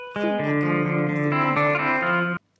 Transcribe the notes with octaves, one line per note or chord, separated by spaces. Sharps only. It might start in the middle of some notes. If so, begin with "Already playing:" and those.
Already playing: B4
G#3
D3
F3
D3
D3
C4 E4
D3 D4
F4
C4 E4
F3 F4